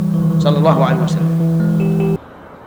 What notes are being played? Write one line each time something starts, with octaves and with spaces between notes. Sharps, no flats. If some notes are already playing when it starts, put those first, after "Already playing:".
Already playing: E3 G3
E3
D#3
E3
D#3
E3
E3
G#3
G4
G4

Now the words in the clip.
صلى الله عليه وسلم.